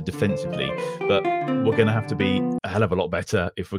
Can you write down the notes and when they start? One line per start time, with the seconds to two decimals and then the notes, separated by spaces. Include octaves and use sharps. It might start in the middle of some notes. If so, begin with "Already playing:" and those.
Already playing: D#2
0.13 D3
0.29 C5
0.46 F3
0.53 D#5
0.61 D5
0.69 C5
0.77 D#2 B4
1.01 G4
1.08 D#2
1.25 F4
1.41 D3
1.48 C4
1.72 G2 D4
2.04 D3
2.20 B3
2.36 F3